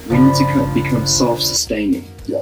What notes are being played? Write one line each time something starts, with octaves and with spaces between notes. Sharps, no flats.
G1 C#3 F3 D4 B5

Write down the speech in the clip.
We need to co- become self-sustaining